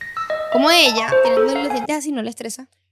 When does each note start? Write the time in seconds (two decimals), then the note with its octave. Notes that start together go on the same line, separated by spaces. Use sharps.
0.01 A#6
0.17 E6
0.30 D#5
0.52 E5
0.70 E6
0.86 A5
0.98 C#6
1.12 C5
1.25 A#5
1.37 A4
1.56 F5
1.70 G#5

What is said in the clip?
Como ella, teniendo los dientes así, no le estresa.